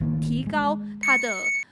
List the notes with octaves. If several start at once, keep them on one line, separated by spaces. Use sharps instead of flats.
A1 D#3 A#3
G#3
C#7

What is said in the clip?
提高他的